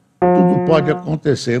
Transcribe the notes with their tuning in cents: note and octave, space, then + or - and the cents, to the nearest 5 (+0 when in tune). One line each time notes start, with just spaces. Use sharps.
F3 +40